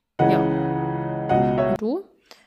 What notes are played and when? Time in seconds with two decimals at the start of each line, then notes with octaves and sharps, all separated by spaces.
0.19 C#2 C#3 E3 D#5 F#5
1.29 C#2 B2 D#5 F#5
1.58 C#5 E5